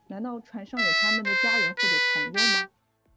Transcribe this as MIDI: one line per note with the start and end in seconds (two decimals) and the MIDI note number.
0.78 1.16 76
1.25 1.68 72
1.79 2.26 71
2.36 2.60 67